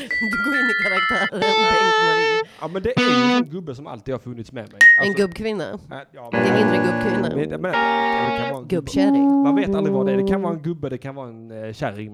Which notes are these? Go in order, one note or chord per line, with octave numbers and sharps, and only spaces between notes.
B6
F6
A6
C7
E6
A4
B3
A#6
G2 A#2 D4 B4 C#5
D#2
A#3 G4 A#4 C#5 G#5 A#5
C#4
G3